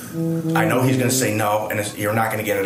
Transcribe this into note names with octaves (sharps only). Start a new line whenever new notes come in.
E3
E3
C3